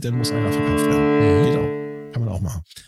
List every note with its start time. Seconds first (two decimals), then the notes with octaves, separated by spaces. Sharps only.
0.12 D3 A3